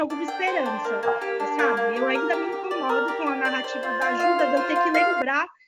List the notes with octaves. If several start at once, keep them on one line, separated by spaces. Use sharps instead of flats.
D4
G5
C5
D4
A#3
A#3
G4
D4
A#3
A#3
G4
A#4
G4
G4
D5
A#4
G4
G4
D5
C5
F4
F4
F5
C5
F4
F4
F5